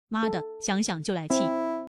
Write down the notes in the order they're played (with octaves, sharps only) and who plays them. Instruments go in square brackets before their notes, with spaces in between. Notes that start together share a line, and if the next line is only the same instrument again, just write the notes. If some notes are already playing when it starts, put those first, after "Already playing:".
[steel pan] A4
[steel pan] C4 [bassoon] E4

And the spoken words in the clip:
妈的，想想就来气！